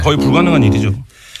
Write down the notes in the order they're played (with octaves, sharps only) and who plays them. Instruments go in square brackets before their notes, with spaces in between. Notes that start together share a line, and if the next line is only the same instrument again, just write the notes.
[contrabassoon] C#2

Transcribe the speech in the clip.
거의 불가능한 일이죠.